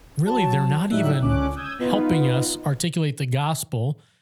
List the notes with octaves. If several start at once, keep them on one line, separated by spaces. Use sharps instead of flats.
F#3 A5
A2 F#3 G3 D#4 E5 F#6
C#2 D3 C#4 D6 F#6
D#6 E6 G6 G#6
B3 D#4 F4 B4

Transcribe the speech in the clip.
really, they're not even helping us articulate the gospel